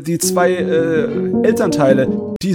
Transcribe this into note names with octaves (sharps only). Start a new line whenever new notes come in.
F#3
F#3
F#3
C#3
A#3
F#3
A#3
A#3
D4
G#3
G#3